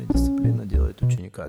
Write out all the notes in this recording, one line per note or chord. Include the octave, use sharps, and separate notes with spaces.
D4
A#1 C#4
A#2
C#2
B2